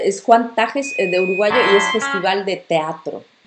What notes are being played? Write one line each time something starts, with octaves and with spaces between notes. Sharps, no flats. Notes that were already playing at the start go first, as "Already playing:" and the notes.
D#7
F#3 D4 E4 C6
C#4 F6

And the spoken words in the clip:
Es Juan Tajes eh, de Uruguayo y es Festival de Teatro.